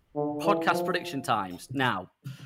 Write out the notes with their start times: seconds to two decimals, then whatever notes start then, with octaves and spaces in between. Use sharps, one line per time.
0.16 D3
0.44 E3
0.72 F3